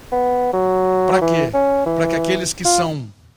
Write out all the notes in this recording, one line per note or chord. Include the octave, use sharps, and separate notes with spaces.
B3
F#3
E3
C#4
E3
F4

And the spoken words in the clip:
Para quê? Para que aqueles que são